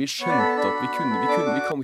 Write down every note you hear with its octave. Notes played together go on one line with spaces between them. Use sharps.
B3 C#5
D5
A4 B5
A5
D4 B5
F#4
B3
A4
D4 D6
F#4